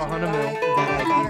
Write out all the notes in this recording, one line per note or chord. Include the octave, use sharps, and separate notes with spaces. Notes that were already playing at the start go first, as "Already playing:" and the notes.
Already playing: A2
A3
A3 A4
A4
A3
B4
D3 G4
G4
D3 D4
E4
D4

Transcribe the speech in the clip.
to 100 buy mil. for That like a hundred